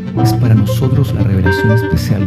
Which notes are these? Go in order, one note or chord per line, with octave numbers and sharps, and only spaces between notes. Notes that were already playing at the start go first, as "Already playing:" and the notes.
A#1 A#2 E4 F#5
A#2
G4 A#5 G6